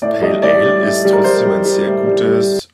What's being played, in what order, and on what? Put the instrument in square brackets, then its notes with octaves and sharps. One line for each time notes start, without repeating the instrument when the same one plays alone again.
[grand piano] A2 D5
G3 D#5
A2 D5
G3
A2
G3
A#4
G3 C5
G3
G3
A2
G3
G3